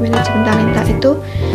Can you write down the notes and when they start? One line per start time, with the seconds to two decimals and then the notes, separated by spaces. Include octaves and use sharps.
0.13 E3 F#3 B3 F#4
0.26 G#4 B4 E5
0.52 E3 D5
0.66 A#2 A#3 C#5
0.85 B2 A#3 A4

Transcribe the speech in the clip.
manajemen talenta itu